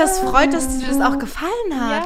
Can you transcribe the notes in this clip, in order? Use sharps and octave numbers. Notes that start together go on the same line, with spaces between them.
C4
C4
C#4
C4
C4
C#4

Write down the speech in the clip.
das freut, dass dir das auch gefallen hat.